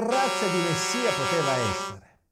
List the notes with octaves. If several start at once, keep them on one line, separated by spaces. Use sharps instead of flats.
F#3 G3 C#5